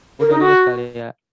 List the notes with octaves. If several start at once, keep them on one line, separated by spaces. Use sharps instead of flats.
A#4
D#4
F#4